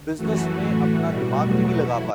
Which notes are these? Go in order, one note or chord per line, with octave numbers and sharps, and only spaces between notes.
F#2 E3 A3 F#4
A2 E3 A3
B2 G3 F#4
E2 B2 F#3 A3
E4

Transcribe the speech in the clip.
बिज़नेस में अपना दिमाग नहीं लगा पा